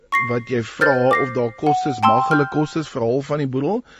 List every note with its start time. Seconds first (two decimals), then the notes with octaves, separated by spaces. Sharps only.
0.12 C#6 A#6 C7
0.81 C5 F6 G6 A6
1.11 D6 A#6 C7
1.66 F#5
2.03 G5 A5 C6 E6
2.31 F6 G6